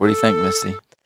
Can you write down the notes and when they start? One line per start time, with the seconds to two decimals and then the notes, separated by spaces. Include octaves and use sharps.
0.03 A4